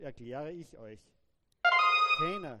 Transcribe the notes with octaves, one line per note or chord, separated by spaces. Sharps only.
F5
C6
D#6